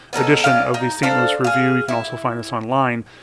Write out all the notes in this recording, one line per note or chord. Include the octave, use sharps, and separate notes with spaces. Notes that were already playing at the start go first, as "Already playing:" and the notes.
B3 C#4 D#4 A4
C#4 D5 D#5 F5
D#4
D4 A4 C5 F5
G#4 F5
E4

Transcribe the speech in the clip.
edition of the St. Louis Review. You can also find this online.